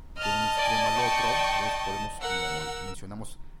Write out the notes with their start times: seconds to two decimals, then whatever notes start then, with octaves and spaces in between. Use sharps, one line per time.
0.18 D#5 A5 F6
0.57 D5 G#5
0.97 D5 G5 C#6
2.22 A#4 F#5 E6